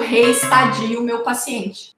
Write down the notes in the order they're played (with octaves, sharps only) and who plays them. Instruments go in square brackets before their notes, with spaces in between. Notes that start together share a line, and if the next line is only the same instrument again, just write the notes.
[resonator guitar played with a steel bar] C3 C4 [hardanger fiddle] C#5
[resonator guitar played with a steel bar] C3 C4
[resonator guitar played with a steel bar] C#3 C#4 [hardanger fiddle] C5